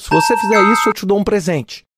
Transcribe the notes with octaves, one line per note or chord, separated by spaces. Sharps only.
A5 A#5 G6 E7
D#6 E6 G6 C7 C#7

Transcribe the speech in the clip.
Se você fizer isso, eu te dou um presente.